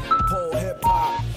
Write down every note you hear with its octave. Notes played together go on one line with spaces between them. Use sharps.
E6
D#5
A#5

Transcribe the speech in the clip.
Pole hip hop,